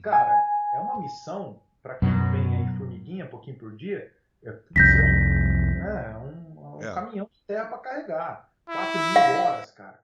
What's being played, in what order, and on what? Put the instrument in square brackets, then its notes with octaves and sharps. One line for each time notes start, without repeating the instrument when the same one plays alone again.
[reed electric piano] G#5
[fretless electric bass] F#2 B2 F#3
[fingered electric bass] C2 F2 [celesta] G6 A#6 B6
[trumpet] E4
[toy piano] F5